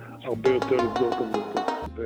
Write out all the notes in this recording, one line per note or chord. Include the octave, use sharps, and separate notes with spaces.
C#4
C#4
F4
F#4
F#4
G#4
F#4
D#4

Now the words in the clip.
הרבה יותר לסגור את